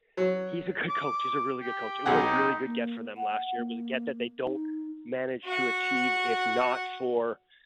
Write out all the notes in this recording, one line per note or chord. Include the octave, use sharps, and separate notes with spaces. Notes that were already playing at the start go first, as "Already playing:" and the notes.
F#3
D6
G4
B1 D#4 G#4 F#5
A#3
F#5
A#3
D#4
F#4 F#5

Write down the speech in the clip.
he's a good coach. He's a really good coach. It was a really good get for them last year. It was a get that they don't manage to achieve if not for